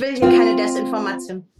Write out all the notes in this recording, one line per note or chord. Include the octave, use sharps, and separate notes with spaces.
C4 F4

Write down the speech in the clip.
will hier keine Desinformation